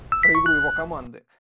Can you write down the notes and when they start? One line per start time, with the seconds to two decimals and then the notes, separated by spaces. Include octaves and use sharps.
0.12 E6
0.23 B6
0.35 C#6
0.46 F#6